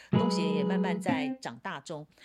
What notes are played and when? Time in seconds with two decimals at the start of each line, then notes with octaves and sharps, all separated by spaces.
0.13 F#3 G#3 G#4 B4
1.09 C4